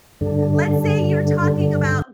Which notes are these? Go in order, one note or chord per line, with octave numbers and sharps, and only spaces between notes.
G2 D3